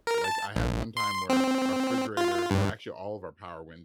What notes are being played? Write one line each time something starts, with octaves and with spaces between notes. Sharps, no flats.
A#4
A5
A#1
C6
C4
F4
G2